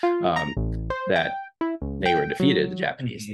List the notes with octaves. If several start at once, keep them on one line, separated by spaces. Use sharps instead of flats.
F4
A#5
A1
C5
G5
E4
C#2
G5
F#3